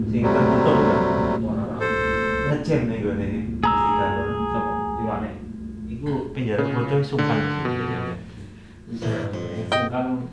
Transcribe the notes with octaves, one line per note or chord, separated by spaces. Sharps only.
C3 F#3 G3 A3
A4 C5
G#4 A#5 E6
C#3
D3
B2
E2 A#3
F2
D#5 G5